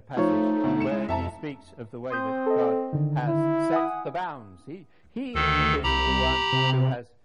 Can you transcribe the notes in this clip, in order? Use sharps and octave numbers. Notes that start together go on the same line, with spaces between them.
F3 A3 D#4 F4 C5 C#5
D2 B2
C#7 E7
G#3 E4
F2 E5 A5 A#5
C4 C6 D#6 G6
A4 D#5
D3 D#3
E4
F#5 G#5 D#6
D2 D#3 A4
C2 G4 A#5 B5
C3